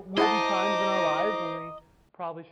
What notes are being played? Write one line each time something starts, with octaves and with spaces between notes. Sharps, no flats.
E4 C5 D#5 F#5 A5 A#5 D6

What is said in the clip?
will be times in our lives when we probably